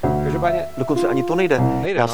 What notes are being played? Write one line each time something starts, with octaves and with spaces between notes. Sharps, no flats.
D2
E5
F4
C2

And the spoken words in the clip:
Každopádně. Dokonce ani to nejde. nejde já no.